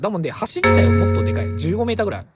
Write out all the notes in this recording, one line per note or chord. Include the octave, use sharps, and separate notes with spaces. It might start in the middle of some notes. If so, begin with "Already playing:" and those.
F#2 A#3 G#4 C5 E6 G#6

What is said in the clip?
だもんで、橋自体はもっとでかい。15メーターぐらい。